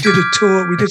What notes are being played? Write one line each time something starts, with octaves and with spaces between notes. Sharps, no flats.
D6 F6 G6 G#6 B6 D7